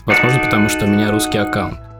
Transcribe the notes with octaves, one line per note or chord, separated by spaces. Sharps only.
D#4 F#4 A4 D5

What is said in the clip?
Возможно, потому что у меня русский аккаунт.